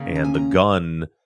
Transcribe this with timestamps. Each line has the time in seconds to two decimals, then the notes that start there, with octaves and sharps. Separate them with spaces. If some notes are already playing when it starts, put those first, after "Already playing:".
Already playing: D#2 C#3 A#3 C#4
0.16 A#5
0.24 G#5
0.34 A#5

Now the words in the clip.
And the gun